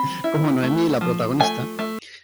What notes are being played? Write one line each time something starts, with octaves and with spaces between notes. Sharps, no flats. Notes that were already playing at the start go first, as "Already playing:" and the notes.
Already playing: C4 B5
E4
A3
F3
A3 G#5
A3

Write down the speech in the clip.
como Noemí, la protagonista,